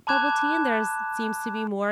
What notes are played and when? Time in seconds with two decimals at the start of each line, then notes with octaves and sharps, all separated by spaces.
0.07 A5 B5 D6 F#6 G#6 E7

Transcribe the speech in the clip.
bubble tea. And there seems to be more